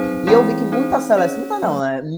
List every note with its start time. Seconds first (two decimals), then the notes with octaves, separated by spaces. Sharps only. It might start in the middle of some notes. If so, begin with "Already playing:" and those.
Already playing: F#3 C4 D#4 G#4 C5
0.27 E3 G#3 C4 E4 G#4
0.72 C4 D#4 G#4 C5
1.17 C#4 G#4 C#5
1.63 F#3 A3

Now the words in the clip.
E eu vi que muitas seleções, muita não, né?